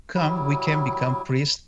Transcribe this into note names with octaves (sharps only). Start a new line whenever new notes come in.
F#3 G3 E4